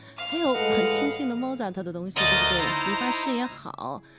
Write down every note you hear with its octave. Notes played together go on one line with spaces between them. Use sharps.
F5
A2 G#3 A4 B4 D#5 F#5
D2 A#4 D#5 D#6 A6
D#4 E4 C5 A#5